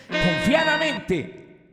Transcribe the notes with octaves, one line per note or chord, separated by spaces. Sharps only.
F3 D#4
E3 A#5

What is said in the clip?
confiadamente